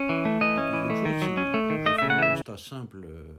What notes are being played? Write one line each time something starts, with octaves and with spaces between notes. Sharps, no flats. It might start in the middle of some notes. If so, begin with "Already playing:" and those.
Already playing: C#4
E3
A3
E3 D#5
C#4
E3
A3
D#3
F#3
C#4
A3
D#3
A3 D#5
C#3 E5
F#5
E3 E5